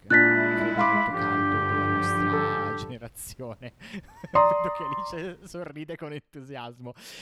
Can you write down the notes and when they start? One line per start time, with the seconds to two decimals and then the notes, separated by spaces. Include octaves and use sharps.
0.10 A#2 G#3 D4 E4 F#6 A6 B6
0.78 F5 B5 C6 D6
1.14 G2 D3 F3 G4
2.33 A4
4.35 D5 A#5 C6 D#6